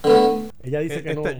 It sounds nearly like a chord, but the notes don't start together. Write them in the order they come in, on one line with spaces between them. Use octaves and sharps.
D3 B3 A3